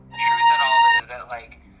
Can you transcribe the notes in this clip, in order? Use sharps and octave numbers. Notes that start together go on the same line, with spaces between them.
A#5